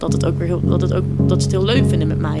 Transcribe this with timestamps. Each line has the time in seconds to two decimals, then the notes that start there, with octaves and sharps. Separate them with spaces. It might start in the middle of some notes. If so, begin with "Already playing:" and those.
0.08 F#2 C#3 G#3
0.64 F#2 C#3 G#3
1.19 F#2 C#3 G#3
1.75 F#2 C#3 G#3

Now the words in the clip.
Dat, het ook weer heel, dat, het ook, dat ze het heel leuk vinden met mij.